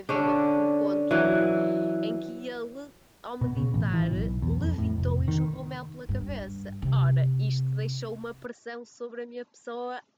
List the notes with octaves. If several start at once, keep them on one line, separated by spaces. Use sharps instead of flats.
D3 C#4 D4
E3 F#3
B2
C#3
A1
E3
B1
E2
F2
A2
F1
D#3
G2
C3